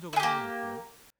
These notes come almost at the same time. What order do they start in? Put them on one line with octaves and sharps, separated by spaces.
E4 G#4 G4 A#3